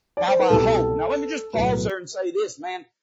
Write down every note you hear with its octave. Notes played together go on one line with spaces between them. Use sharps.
D5
C5
B4
C2 B2 G3 A4
B1 A2 F#3 B4